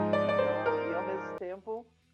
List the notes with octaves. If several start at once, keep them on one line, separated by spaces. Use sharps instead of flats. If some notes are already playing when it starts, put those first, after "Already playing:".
Already playing: G#2 F3 G#3 D#4
D5
D5
C5
A#4